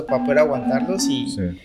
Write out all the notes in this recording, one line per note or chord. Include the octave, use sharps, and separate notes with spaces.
B3
B3
A#3
C4
C#4